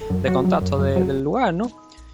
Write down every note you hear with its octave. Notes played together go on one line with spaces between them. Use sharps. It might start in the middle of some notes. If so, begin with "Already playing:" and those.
Already playing: A4
F#2
F#3 F#4
F#3
F#2
F#2
F#3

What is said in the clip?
contacto de- del lugar, ¿no?